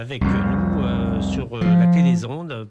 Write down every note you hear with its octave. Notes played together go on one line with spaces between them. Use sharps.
C2 F2
F3